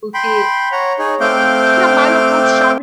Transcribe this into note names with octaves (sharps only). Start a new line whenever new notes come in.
G5 B5 C6
C#5 F#5 A#5
D#4 G#4 C#5
A3 C4 F5 G5 D6 G6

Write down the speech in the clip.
porque o trabalho é o ponto-chave